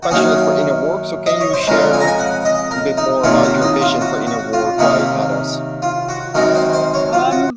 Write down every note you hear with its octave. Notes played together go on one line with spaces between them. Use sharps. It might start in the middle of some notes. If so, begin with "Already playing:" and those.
F#4
F#2 D#3 A#3 C#4 G#4
D#5
C#5
C5
F2 C#3 G#3 A#4
G#5
A#5
G#5
F#5
D#5
A#4
D#4
C3 D#3 A#3 C#4 F4
F#4
D#4
F4
F#4
F#4
F4
C3 D#3 A#3 C#4 D#4
F4
F#4
F#2 D#3 G#3 C4 A#4
C5
C5
C#5
F4
F#4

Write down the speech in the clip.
passionate for inner work. So can you share a bit more about your vision for inner work, why it matters? Um,